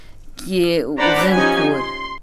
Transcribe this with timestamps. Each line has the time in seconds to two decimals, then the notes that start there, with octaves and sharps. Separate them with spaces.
0.98 D4 C5 D5 F#5 A#5 B5
1.32 F3 C#4 D#4 G4 G#5
1.75 C6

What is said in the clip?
que é o rancor.